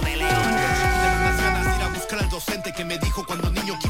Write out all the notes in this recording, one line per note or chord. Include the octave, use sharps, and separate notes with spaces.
F#4 F#5 G5